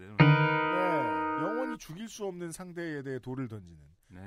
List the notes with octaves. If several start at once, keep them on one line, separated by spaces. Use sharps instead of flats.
D3 D#3 D#4 A#4 B4